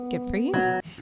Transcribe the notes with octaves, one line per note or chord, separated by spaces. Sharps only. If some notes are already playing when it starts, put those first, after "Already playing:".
Already playing: B3
F#3